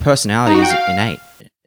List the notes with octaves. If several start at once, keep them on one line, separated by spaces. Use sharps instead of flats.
D#4
F#4
G5
F5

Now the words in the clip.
personality is innate,